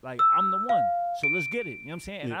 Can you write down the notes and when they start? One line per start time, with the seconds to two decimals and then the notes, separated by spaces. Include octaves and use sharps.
0.19 E6
0.69 F5
1.23 D7